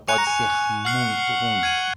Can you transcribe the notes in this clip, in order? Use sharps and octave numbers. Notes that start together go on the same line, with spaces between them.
G#5 C#6 F#6 C#7 F7
A#5
G#5
F#5 F6 C7 F#7
F6 G#6 C7 D#7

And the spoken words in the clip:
pode ser muito ruim.